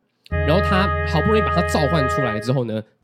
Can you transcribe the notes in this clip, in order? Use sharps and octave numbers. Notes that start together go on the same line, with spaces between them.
E2 D3 G#4 D#5